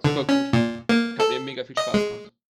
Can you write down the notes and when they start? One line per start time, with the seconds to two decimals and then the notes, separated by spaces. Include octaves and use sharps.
0.04 D3
0.29 C#4
0.53 A#2
0.89 A#3
1.20 A4
1.77 D#5
1.94 G#3